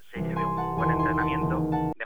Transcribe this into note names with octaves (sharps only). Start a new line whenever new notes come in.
C2 C3 E3
G#5 C6
F#5 A5
E1 E2 D#3 G#5 C6
G#5 C6
C6
F#5 A5
D#2 C#3 E3
F#5 A5